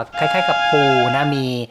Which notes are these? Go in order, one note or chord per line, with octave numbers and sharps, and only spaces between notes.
F5 G#5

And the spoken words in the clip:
คล้ายๆกับปูนะ มี